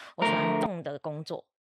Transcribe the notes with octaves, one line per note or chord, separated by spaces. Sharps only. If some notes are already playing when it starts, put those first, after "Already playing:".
D3 F3 A3 A#4